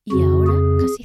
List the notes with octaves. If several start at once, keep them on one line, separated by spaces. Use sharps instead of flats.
F2 C#3 F#4
G#4